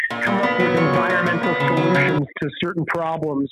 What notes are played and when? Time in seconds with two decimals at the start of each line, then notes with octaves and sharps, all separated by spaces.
0.10 A#2
0.27 A#2
0.43 B3
0.60 F#3
0.77 A#2 C#5
0.93 A#2
1.10 A#2
1.26 A#2
1.43 B3
1.60 C#3
1.77 F#3
1.94 C#3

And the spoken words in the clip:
come up with environmental solutions to certain problems.